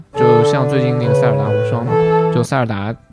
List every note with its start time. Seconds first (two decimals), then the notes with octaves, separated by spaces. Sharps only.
0.16 D3 A4
1.03 C#3 B4
1.45 A2 B4
1.89 E3 A4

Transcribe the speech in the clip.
就像最近那个塞尔达无双嘛，就塞尔达